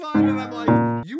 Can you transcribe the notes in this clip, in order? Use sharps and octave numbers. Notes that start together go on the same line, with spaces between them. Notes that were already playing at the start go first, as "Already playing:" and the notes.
G#2
A#2